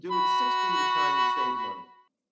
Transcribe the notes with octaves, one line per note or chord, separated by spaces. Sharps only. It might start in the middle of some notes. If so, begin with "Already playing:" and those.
F#4 B5